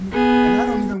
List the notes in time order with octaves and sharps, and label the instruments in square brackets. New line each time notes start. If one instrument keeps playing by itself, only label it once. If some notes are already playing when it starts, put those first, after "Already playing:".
[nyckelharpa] B3 G#4